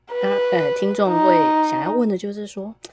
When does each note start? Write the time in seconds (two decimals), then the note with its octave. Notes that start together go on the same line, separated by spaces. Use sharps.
0.12 B4
1.09 D#4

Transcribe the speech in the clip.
刚呃，听众会想要问的就是说，